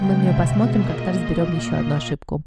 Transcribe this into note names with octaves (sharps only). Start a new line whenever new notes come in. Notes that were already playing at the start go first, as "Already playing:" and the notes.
Already playing: C#3 G#3 B3 G5
B2 G#3 B3 E5
A#2 A#3 D#5